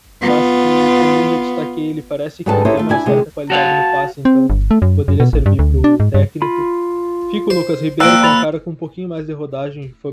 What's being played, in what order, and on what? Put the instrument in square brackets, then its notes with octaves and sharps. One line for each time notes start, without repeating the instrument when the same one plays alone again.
[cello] B3 F4
[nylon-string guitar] G#2 G3 C4 A4 B4 A5
D#4 E4 G4 A4 C5 C#5
A3 F4
D4 E4 G#5
C3 D#3 G#3 F4
[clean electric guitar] F#4 C#5 F5 [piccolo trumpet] A5
[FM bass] C4
G1
A3
F#2
F#2
B2
A1
G2
D2
D4
G#2
G2
[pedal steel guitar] F4 B5
[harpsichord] C5
[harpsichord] A#2 F3 [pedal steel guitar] D5 A#5 [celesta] G5 D7 [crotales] E6 F#6
[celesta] B5 A6 F7